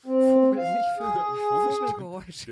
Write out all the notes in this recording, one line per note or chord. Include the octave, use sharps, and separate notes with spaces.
C4
F5
G#4